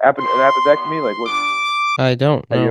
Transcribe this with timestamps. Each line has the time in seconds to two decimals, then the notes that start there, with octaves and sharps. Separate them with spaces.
0.18 C4 E4 G4 C6
0.71 B3 E4 G4 C6
1.25 G3 B3 D4 F4 D6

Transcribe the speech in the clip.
app- an appendectomy? Like what's I don't have you know.